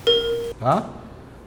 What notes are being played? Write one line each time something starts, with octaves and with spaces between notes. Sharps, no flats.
A#4